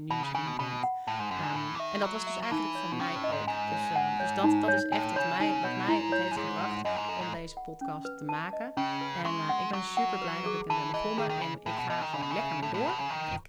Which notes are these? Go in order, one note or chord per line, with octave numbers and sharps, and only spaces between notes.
B2 B5
C#3
C#3 G#5
B2
B2 B5
F#5
A2 A5
G#2
F#2 F#5
G#2
A2 G#5
E3
D#3 E5
F#3 B5
E5
F#3
E3 D#4
C#5
B2
C#3 C#4
A2
D#5
G#2
G#2 G#5
C#5
F#5
C#5
D#4
C#5
A2 G#5
C#3 C#5
C#3 D#4
B2 C#5
G#2 E4
C#5
F#2
G#2 G#4
F#5
F#2 D#5
G#2
F#2 A4
G#2
B5
F#5
C#4
B4
A5
D#5
C#3 C#4
B4
G#3 C#6
F#5
F#3 C#6
F#5
B4
G#4
E3 A5
E3 D#5
D#3 G#4
D#3
C#3 G#5
A2 G#5
B2
B2 D#5
D#3
C#3 B5
B2
C#3
E5
A2 A4
A2
B2 B5
C#3
D#3 C#6